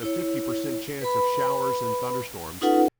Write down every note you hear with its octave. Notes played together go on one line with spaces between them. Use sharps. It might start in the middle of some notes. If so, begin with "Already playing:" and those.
E4 C#5
B4 B5
C#4 D#4 F4 A4 B4 F#5